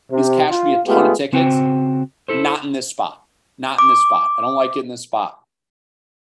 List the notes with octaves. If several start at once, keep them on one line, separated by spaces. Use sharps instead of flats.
C3
F4
G#3 A3 B3 F4 G4 G#4
C#3 C4 F#4 C5 G5
E4 A4 C5
D6